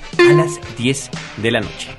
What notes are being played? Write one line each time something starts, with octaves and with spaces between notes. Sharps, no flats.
F4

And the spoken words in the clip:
a las 10 de la noche.